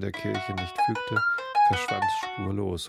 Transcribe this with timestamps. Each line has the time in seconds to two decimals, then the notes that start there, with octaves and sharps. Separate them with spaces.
0.14 E4
0.34 F#4
0.58 F#4
0.78 G#5
0.95 B4
1.16 F6
1.38 C5
1.55 G#5
1.73 B3
1.88 F#4
2.02 A5
2.23 F#4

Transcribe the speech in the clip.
der Kirche nicht fügte, verschwand spurlos,